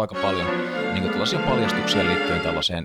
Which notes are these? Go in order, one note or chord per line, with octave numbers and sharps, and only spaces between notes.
F#3 C#4 C#5
F3 B3 D4
D3 F#3 A3 D4 F5
G#3 B3 D4 F5
D3 F3 A3 F5
F#3 B3 D4 D5
D3 G#3 D4 F5
F#3 C#4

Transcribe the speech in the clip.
aika paljon niin kuin tällaisia paljastuksia liittyen tällaiseen